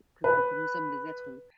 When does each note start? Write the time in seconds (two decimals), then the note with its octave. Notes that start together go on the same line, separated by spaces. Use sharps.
0.24 B4